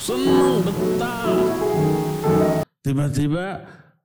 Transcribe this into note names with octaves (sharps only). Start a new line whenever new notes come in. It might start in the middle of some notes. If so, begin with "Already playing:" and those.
F#4
E2 B2 F#3
B2 F#3 A3
B2 F#3 A3 E4
E4
F#4
G#4
F#2 D#3 A3
F#2 D#3 A3 A4
D#5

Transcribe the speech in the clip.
Seneng betah. Tiba-tiba